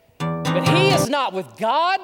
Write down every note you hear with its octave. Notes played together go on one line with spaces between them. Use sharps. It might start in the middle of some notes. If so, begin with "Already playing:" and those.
E2 D5
E3 C4 D4 D#4
C3 D#3 G#3 A#3 C4 G4
G2 F3 G3